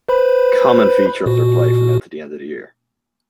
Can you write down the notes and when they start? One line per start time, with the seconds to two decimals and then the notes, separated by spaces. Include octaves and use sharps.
0.09 B4 C5 B5
1.26 A#2 F#4